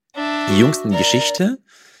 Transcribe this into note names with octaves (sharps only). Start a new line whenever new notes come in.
D4 E5
F#4
A#4 D5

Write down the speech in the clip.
jüngsten Geschichte.